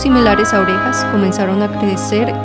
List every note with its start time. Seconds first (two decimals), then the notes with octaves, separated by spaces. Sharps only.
0.10 D4
0.29 E4